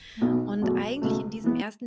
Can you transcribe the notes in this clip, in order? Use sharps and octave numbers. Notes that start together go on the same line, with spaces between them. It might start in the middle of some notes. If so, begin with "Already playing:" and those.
B1 B2 B3
E2 B2 F#3 A3
C#2 B2 A3
E3 B3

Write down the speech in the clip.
Mhm. Und eigentlich in diesem ersten